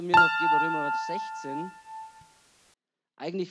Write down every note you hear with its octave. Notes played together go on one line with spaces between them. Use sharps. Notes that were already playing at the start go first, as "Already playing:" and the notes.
A5 F6